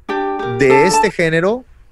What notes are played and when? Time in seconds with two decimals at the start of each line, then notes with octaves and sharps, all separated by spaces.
0.09 D4 G4 G5
0.39 G4 A#4
0.70 D4 A4 A5
0.93 A5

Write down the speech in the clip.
de este género